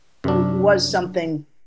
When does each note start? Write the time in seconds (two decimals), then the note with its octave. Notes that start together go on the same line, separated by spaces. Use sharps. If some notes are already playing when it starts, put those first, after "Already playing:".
0.24 F#2 C3 F#3 D4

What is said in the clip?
was something